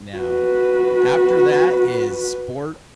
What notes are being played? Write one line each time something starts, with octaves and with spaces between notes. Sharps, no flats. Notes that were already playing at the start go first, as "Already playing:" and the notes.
F#4 B4